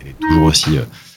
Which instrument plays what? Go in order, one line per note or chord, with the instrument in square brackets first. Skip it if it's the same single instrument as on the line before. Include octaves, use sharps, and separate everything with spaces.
[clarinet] D#4